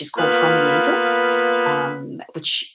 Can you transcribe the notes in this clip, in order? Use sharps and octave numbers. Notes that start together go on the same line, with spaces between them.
A#3 B3 F4 B4